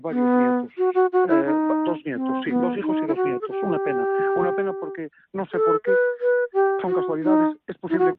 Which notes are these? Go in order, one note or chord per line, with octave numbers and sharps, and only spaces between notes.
B3
F#4
F#4
F#4
E4
D#4
C4
B3
D#4
E4
F#4
A4
G4
A4
B4
B4
G4
F#4
D#4
E4
F#4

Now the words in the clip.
varios nietos. dos nietos, sí, dos hijos y dos nietos. Una pena, una pena porque no sé por qué, son casualidades, es posible